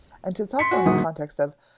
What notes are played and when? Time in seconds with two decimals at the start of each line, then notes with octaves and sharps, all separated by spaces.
0.59 C6 B6 C#7
0.71 F#4 G#5
0.86 A#1 D#3 D#6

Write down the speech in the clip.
And it's also in the context of